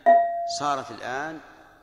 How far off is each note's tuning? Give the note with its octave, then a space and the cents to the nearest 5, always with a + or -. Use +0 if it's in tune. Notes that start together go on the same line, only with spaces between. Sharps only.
F5 -35